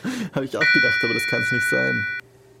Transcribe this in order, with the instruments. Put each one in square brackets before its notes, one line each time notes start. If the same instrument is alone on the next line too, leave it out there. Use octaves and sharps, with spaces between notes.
[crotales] F#6 A#6 B6 D7